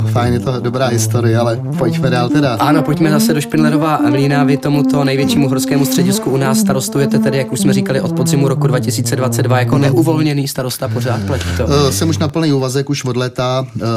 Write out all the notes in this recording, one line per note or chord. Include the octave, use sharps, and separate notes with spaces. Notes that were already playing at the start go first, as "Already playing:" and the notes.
Already playing: A2
F2
G2
A2
A2
A#2
C3
D3
F3
E3
D4
D4
C4
F3
G3
A3
A#3
D4
D4
C4
C4
A#3
C4
F3
G3
A3
F3
A3
G3
A3
A3
G3
F3
E3
D3
A2
A#2
A2
A#2
C3
A2
A#2
A2
G2
F2
F2
E2
F2
G2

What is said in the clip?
Fajn, je to dobrá historie, ale pojďme dál teda. Ano, pojďme zase do Špindlerova mlína. Vy tomuto největšímu horskému středisku u nás starostujete tedy, jak už jsme říkali, od podzimu roku 2022 jako hmm. neuvolněný starosta pořád, platí to? Uh, jsem už na plný úvazek už od léta, uh,